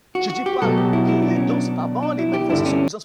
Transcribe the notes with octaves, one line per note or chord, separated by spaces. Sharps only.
F#4
F#4
G4
B2 F#3 B3 F#4 A4
G4
E4
E4
D4
C#4
D4
D4
E4
G4
G2 D3 G3 E4
C#4